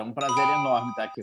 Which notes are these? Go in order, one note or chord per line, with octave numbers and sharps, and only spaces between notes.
D#6
B5
G5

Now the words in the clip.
é um prazer enorme estar aqui